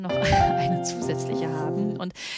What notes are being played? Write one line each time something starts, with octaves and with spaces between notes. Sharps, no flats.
C3 D5
G5
F3 F5
F3
C3
C3
F3